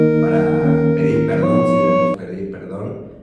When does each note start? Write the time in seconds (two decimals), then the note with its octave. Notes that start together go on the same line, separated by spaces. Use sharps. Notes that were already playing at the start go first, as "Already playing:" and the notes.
Already playing: D#3 A#3 D#4 A#4
0.63 D#3 A#3 C#4
1.43 F3 B3 D#4 C#5